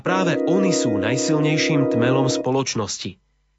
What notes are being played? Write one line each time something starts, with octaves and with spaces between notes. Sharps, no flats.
C#4 D#4 F4 A#4 B4 D#5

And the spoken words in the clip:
práve oni sú najsilnejším tmelom spoločnosti.